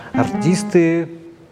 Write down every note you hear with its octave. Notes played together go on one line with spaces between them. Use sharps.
C4
G3
G#3